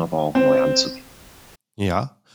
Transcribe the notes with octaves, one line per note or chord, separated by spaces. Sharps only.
C4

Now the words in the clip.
aber auch neu anzugehen. Ja.